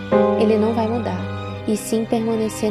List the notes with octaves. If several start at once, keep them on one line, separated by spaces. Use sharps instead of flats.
G#3 G4 C5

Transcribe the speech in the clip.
Ele não vai mudar, e sim permanecer